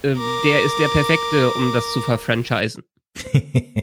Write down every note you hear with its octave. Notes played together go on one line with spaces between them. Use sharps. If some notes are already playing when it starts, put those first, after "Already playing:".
A#4 D6